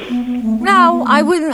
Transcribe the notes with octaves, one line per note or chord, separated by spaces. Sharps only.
B3
B3
A3
B3
A3
B3
B3
A3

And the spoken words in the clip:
No, I wouldn't.